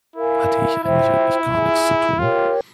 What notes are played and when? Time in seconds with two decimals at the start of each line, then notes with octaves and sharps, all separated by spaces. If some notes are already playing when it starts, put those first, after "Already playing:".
0.16 E4 A#4 F5 G#5
0.83 E4 F4 C5 E5 G5
1.51 F4 G#4 E5 G#5
2.18 F4 G4 A#4 C#5 G5